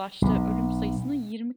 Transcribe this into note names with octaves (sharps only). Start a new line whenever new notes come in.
B1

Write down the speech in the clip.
açtığı ölüm sayısının 20